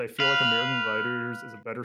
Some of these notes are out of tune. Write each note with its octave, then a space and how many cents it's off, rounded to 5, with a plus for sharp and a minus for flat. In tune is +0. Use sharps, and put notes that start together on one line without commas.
B4 -10 F5 +0